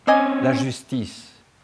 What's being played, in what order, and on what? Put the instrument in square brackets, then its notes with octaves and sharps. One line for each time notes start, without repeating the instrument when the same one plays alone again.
[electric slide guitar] C4 C#4 [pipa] D5 D#5 G#5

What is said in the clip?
la justice